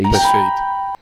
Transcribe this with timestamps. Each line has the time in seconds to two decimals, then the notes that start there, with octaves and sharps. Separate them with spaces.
0.04 A#5
0.14 G5
0.24 B5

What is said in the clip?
Isso. Perfeito.